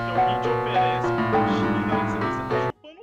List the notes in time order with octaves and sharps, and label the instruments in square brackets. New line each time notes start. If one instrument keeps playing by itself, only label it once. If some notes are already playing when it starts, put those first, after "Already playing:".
Already playing: [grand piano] A#2
[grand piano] B2 [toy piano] C#5 F#5
[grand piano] B2 [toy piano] A#4
[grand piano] B2 [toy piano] C#5 F#5
[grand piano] A#2 [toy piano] F4
[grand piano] A2
[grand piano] G#2 [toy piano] A4 D5 G5 B5
[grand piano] G2
[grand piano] G#2 [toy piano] F4
[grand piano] A2 [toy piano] A4 D5 G5 B5
[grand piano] C3 [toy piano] F4
[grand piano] B2 [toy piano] A4 C#5 E5